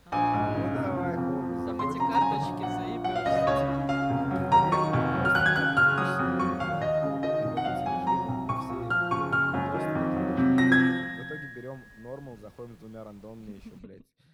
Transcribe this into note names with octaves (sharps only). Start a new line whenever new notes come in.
A#1 G#5
G#2
C#3
F1
F3
F2
F3
F2
F2 C6
C#3 A#5
A#5
F#3 G#5
A#1
A#1 F#5
A#2
F#3 F#5
F5
C#2 D#5
D#5
C#2 C#5
C#3
C#3 F5
F1
F#3
D#2 A#5
D#3 C#6
F1
F#3
F6
D#2 F#6
G#6
C#3 F#6
F#1 F6
F#3 D#6
F2
F#3 C#6
D#2 F5
D#2 D#5
C#3
D#3 D#5
F1
F#5
F#3 F5
F2 G#5
F#3 A#5
C2
C2 C#6
A#2
F3 F6
F#1 C#6
F#1 F6
F#2
D#3
F2
F#3
C3
F3 A#6
G#6